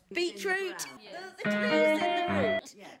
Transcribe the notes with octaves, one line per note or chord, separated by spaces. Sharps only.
G#3
D#4
F4
G2
E5